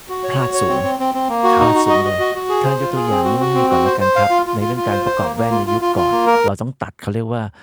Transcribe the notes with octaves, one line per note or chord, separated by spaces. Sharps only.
F#4
C#5
F#4
C#5
C4
C4
C4
C4
A#3
F#4
D#4
F#4
D#5
D#5
F#4
F#4
G#4
C5
F4
G#4
C4
F#4
F#4
C4
F#4
C5
C5
F5
F4
F4
F4
F4
C5
C5
A#3
A#3
F4
F4
F4
F4
A#3
A#4